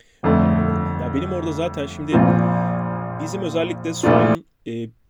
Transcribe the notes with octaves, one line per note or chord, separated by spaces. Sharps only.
G1 F2 D3 A3 C4
A#1 A#2 F3 C4 F4
A#1 A#2 A3 D4 F4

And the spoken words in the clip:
Aynen öyle. Ya benim orada zaten şimdi bizim özellikle son e,